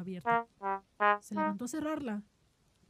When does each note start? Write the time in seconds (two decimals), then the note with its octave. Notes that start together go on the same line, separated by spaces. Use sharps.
0.26 A#3
0.63 G3
1.01 G#3
1.37 D#4